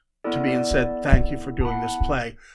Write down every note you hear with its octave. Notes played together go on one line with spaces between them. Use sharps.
B3 E4 A4 D5
D5
A5
F#5 B5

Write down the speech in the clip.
to me and said, "Thank you for doing this play,"